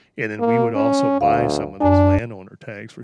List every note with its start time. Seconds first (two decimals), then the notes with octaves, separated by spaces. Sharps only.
0.40 A#3
0.75 C#4
1.21 D2 F5
1.81 F#2 D4 G#5